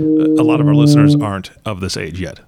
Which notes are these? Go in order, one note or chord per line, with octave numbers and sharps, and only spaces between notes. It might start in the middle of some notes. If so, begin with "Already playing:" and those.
Already playing: D#3
D3